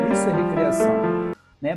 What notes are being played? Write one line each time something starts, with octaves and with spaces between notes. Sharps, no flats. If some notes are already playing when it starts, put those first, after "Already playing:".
Already playing: G3 A#3 C#4
G3
F3
E4
A3
F3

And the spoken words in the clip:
Isso é recreação. Né?